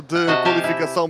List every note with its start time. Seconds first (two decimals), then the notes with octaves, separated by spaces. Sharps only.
0.15 F#5
0.27 C3 F#4 D#5 A5
0.45 F3 G4 F5 G#5 A5
0.64 E4